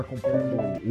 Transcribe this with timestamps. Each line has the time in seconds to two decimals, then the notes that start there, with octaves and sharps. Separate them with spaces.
0.24 C#5
0.33 C3 D5
0.52 C3
0.58 E5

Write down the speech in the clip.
acompanhando o,